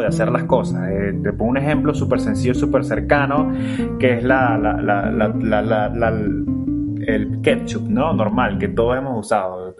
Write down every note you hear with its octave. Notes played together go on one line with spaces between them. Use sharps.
D2 E3
C3
D2 F3
C3
F1
F2 D3
F1
F2 D3
G1 C4
G2 D3
G1 C4
G2 D3
C2 D4
C3
C2
C3
A1 C4
A2
A1 A#3
A2
A#1
D4
A#2 C4
D4
A#1
A#2
C2 A3
A#3
A#2 A3
C4
C2
A#2
G1
F2 C3
G1 D4
F2 C3 C4
A#1 D4
A2
A#1 C4
A2
A1 A#3
A2
A1
A2 G3
G1
F2 C3
G1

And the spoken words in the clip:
De hacer las cosas. te pongo un ejemplo súper sencillo, súper cercano, que es la, el ketchup, ¿no? Normal, que todos hemos usado.